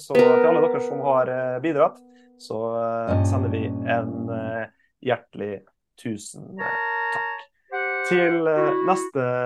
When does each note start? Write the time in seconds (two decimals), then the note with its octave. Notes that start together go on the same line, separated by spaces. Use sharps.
0.15 B3 A#4
3.07 G2 A#2 C#4 D#5
6.58 A#4 C#5 A5 A#5
7.71 G4 C5 F#5
8.56 E4 F#4